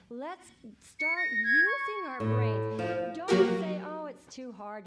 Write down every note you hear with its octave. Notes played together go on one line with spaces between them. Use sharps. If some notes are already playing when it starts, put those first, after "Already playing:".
C#7
A#6
G#6
C#6
A2
F3
F#3 A#3 F#4 G4 A#4